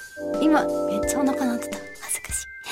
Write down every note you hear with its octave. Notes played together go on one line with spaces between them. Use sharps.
F2 F3 D4 G4 B4 D5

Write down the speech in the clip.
今、めっちゃお腹鳴ってた。恥ずかしい。